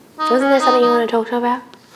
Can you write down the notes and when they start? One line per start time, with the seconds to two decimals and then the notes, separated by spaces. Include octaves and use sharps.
0.19 D#4
0.40 C#4
0.61 D#4
0.82 D#4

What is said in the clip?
Wasn't there something you want to talk to about?